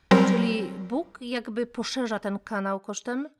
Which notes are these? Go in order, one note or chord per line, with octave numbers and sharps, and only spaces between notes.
F#3 G3 C4 A#4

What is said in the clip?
Czyli Bóg jakby poszerza ten kanał kosztem?